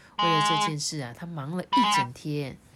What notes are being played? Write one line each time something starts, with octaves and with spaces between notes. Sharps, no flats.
G#3
G3
G#3
G3